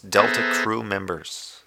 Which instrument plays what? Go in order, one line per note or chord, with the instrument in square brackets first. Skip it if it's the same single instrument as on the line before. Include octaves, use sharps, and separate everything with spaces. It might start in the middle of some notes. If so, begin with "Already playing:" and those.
[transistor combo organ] B3 G#4 A4 C5 E5 A#5